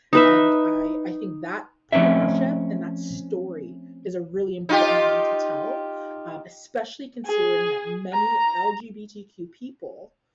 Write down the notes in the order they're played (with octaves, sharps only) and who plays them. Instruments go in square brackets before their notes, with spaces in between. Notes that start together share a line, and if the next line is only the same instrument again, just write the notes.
[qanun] D#4 B4 E5
[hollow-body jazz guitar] F3 A3 C4 C#4 E5
[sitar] D#4 F4 G4
[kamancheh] G#4
A#5